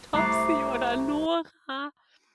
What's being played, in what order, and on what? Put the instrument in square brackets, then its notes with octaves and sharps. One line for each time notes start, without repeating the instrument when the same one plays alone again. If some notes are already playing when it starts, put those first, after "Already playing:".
[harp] C2 A3 A#5 D6 F#6 C7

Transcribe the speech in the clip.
Topsy oder Nora?